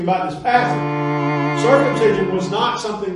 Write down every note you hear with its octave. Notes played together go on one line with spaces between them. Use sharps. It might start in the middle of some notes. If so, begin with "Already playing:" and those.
D3 F4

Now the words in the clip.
about this passage. Circumcision was not something